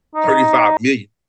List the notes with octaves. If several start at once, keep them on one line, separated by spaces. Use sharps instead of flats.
D#4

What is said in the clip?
35 million.